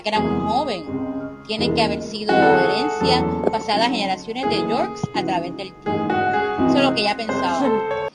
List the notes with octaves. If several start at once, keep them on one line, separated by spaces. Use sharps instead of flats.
F#1 E2 C3 F#3 G#4
C#2 C#3 G#3 C4
E1 D#2 C#3 E3 G#3
F#2 E3 G#3 C4 F#4
A4
G#4
F#1 E2 C#3 F#3 A4
C#3 F#3 C4 D#4
D#2 C#3 E3 A3 C#4 G#4
C#3 E3 G#3 D#4 F#4
A1 G#2 D#3 G#3 G#4
F#4
G#4
C#2 C3 E3 C4 F#4
F#2 C#3 G#3 C4 C5
A4
C#5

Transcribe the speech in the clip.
que era muy joven. Tiene que haber sido herencia pasada a generaciones de Yorks a través del tiempo. Eso es lo que ella pensaba.